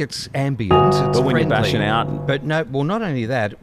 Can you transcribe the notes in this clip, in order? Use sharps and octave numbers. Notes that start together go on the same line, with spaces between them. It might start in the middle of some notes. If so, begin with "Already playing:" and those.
G1 F#4 G#5 D#6 F7